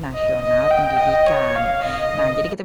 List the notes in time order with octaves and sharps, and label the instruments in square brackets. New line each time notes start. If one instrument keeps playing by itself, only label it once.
[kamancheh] D#5
D#5
G5
D#5
C#5
F5
D#5